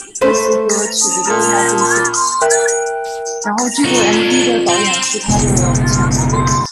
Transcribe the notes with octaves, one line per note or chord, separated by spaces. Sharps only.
A3 B4 C5
C#4 A5 D#6
A#2
B5 D#6 F6
A#4 E5 G5 F#6
F2 D#4 F#4
C#4 D4
C4 C5
F#1 B2 G#3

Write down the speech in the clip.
歌词和曲子都是他自己写的。然后这个 MV 的导演是他的前夫。